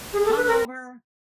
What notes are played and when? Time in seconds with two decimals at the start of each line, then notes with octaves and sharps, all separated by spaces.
0.13 G#4
0.25 A4
0.37 B4
0.47 A#4